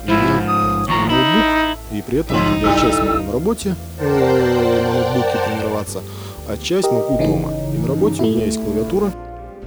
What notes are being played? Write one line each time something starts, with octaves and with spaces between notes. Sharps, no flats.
G#2 F3 E4
D#6
D#2 F3 A#5 C#6
D#4 E4
G1 C2 E3 D#4 E5
F#3 G3 A3 E4 E6
A#4 C5 D5 F#5 G5 A5
G4 A#4 D#5
C#3 E3 C#4 D#4
A3 E4